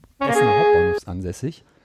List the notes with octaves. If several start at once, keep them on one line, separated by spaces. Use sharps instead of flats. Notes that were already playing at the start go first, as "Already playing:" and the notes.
C#4
A#3
G#4